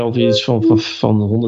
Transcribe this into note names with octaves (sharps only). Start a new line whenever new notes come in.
G#4 C5
E4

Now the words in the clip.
over iets van, van, van